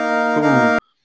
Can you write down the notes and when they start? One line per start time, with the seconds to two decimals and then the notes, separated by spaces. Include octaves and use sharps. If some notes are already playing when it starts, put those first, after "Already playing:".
Already playing: A#3 D#4 A#4 F5
0.42 A#3 D#4 A#4 F5